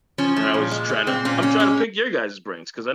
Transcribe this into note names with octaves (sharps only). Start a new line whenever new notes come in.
F3 C#4
F3
A#2
G#3
G#3
A#2 C4
A#2 C#4
A#2 C#4
G#3 C#4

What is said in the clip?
And I was just trying to I'm trying to pick your guys' brains because I